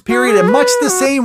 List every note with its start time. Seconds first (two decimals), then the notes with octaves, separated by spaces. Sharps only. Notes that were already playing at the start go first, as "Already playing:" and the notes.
0.08 F#4
0.27 G#4
0.48 B4
0.83 G#4
0.89 F#4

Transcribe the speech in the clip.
period in much the same